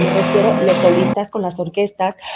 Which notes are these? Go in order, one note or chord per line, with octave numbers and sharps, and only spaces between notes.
G#2 E3 B3 B4 D5
C5 E5
C3 G#3 B3 C5 E5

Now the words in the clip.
Me refiero los solistas con las orquestas,